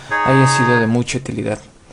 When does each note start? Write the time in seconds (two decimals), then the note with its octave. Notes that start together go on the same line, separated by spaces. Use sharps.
0.11 D#4 G#4 C#5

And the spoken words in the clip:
haya sido de mucha utilidad.